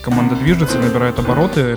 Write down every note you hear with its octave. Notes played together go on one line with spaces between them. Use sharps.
C2 C3 D#3 F#5
B4
D#2 D#3 A3 C4 C5
D#2 D#3 F#3 B4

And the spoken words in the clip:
команда движется, набирает обороты.